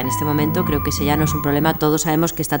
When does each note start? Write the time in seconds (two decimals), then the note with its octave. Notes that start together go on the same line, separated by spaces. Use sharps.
0.05 G#2 B5
0.36 E3 A3
0.57 C6
0.66 F2 D6
0.97 D3 F3 G#3
1.19 D6
1.29 E2 C6
1.60 D3 F3 G#3